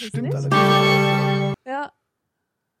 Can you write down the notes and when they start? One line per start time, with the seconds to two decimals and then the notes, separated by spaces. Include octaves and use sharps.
0.14 C#3
0.51 G3 G4 A4 C#6